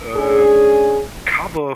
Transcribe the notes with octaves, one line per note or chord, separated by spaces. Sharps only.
C#4 D4 G#4